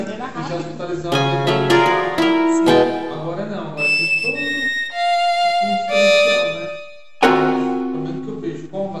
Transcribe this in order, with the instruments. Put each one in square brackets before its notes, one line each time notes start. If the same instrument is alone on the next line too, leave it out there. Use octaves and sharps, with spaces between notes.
[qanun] C#3 C#4 G#5
F#3 A3 C#4 E5
F4 G#4 A#4 D5
F#4
E4 A#4
B2 G#3 G5 A5
[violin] E7
A#6
F5
D5 D#6
[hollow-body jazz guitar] C4 F4 F#4 A#4 F#5 G#5